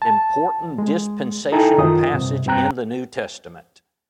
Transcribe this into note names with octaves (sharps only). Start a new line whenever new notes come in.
A5
G#3
D#4 E4 A4 G5 G#5 A#5
F#2 D#3 D#4 F4 D#6
G2 C3
G2 C4 G5 A#5 F#6